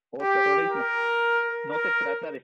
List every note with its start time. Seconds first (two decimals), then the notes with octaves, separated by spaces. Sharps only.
0.22 G4
0.70 A#4
1.70 A#4